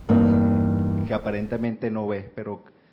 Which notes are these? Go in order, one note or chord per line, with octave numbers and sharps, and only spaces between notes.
E2 G2 A#3 C4 D#4